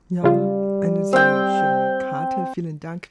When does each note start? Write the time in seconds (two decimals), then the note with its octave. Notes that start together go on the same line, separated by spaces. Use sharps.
0.24 C#3 G3 F4
1.13 C4 G5